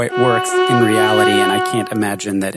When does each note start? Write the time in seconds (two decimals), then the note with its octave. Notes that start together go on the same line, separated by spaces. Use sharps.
0.11 F#4
0.51 F#4
0.92 F#4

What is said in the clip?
it works in reality. And I can't imagine that